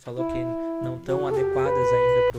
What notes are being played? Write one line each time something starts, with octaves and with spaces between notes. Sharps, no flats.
E4
F#4
A4
G4
B4